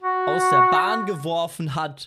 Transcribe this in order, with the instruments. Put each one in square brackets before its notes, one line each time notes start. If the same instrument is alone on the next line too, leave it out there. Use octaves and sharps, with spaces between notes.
[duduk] F#4